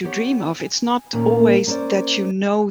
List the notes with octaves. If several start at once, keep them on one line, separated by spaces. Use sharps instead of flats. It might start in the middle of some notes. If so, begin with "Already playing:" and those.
B3 G4 C#5
G#5
D#2 A#2 D#3 A#3 C#4
A#3 C#4 A4 C5 D5